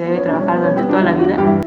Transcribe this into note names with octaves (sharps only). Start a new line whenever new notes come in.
B3
C#4
B2 G3 D4
C#4
B3
B2 G3 C#4
B3
D4
E2 D3 F#3 E4
F#4
G2 E3 G3 G4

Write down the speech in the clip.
debe trabajar durante toda la vida,